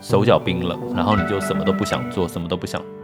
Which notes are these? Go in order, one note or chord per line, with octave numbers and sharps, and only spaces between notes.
B2
B2
B2
E5
G3 F#5
E5
G3
E5
E5
B2 F#5